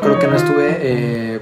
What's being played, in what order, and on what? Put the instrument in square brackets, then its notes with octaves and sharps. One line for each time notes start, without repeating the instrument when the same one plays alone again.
[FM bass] G#3 [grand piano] D#4
[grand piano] C#5
[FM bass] F3
[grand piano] D#4
[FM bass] D#3 [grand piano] F4
[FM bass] F3
C#3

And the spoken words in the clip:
creo que no estuve eh,